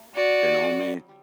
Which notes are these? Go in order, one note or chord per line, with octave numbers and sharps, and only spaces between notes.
F#4 D5